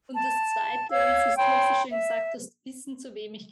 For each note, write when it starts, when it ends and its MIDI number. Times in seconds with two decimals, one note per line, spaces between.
0.15 0.90 81
0.91 1.37 73
0.91 1.37 77
0.91 1.37 88
0.91 1.37 92
1.37 1.82 73
1.37 1.82 79
1.37 1.82 83
1.37 1.82 84
1.91 2.32 76